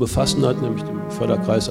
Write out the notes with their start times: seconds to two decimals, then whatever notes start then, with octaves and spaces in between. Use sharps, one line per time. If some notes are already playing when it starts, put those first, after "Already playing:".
0.14 D#3 G3
0.51 D#3 G#3
0.88 F3
1.25 F#3